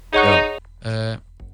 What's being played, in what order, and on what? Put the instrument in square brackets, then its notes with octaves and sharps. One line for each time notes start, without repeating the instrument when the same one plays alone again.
[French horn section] D#4 [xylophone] G#4 C#5 F#5 C#6 F#6